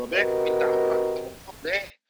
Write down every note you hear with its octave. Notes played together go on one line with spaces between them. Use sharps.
C3 F#4 A#4 B4 D#5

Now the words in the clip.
بك أنت عارفان أنت مبسوط ليه؟